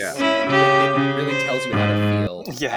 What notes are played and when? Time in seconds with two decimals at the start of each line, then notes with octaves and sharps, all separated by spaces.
0.16 C#4 E4
0.48 C#3 G4
0.94 C#3
1.30 C5
1.71 G#2